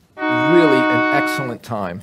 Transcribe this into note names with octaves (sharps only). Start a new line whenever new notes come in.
D#4 F#4